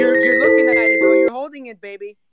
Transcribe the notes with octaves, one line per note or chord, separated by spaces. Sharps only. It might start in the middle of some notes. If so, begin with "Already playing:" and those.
Already playing: E4 G#4 C5
A#6
B6
A#6
E4 A4 C5 B6
B6
C7
C7
E4 G4 C5